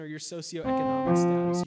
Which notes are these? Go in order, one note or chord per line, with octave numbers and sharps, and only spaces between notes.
C4
F3